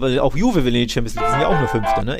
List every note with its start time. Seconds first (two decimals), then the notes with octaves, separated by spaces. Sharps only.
1.17 F4 A4
1.33 C#5 F5 A#5 C#6
1.50 A4 C5 F#5 G5
1.83 E4 C5 G5 D6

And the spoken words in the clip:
weil auch Juve will in die Champions League, die sind ja auch nur Fünfter, ne?